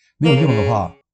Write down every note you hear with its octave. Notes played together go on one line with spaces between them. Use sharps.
A#3
C#3
C#3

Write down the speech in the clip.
没有用的话，